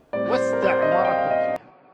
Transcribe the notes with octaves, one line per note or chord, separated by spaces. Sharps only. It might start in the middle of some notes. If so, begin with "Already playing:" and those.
A2 G3 C4 D5
C5
A#4
C5
D5
D#5
F5
G5
F5
D#5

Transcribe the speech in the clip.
واستعمركم فيها.